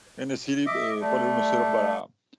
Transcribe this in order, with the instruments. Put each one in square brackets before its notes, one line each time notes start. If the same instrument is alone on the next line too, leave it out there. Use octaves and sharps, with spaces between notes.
[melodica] D#5 E5 D6
G3 A3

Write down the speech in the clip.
en el City eh, pone 1-0 para,